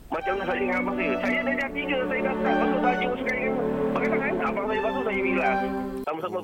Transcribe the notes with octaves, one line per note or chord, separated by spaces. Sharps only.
F#3 B3 D4 G5
E5
F#3 A3 D4
G5
F#5
D3 F#3 A3 C4
G3 C4 A5
G5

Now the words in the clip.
Macam mana saya dengan abang saya. Saya darjah tiga, saya dah start basuh baju, kain kan. Pakai tangan, abang saya basuh, saya bilas. Sama-sama Oh.